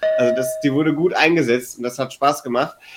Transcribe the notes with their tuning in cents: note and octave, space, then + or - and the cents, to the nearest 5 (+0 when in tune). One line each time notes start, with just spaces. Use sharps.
D#5 +30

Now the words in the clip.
Also das, die wurde gut eingesetzt und das hat Spaß gemacht.